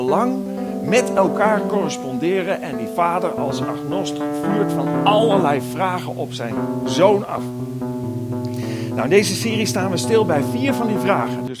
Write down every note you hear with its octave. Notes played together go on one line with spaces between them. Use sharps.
G3
C4
B3
A3
A3
G3
B3
A3
F#3
G3
B3
A3
A3
B2
C3
D3
D3
D3
E3
D3
D3
C3
C3
B2
C3
B2
C3
B2
C3
B2
A2
B2
A2
B2
A2
C3
B2
B2
B2
A2
C3
B2
B2
C3
B2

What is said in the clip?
lang met elkaar corresponderen en die vader als agnost vuurt van allerlei vragen op zijn zoon af. Nou, in deze serie staan we stil bij vier van die vragen. Dus